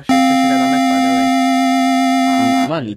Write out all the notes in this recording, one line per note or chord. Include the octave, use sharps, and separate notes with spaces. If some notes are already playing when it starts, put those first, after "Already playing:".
C4 F5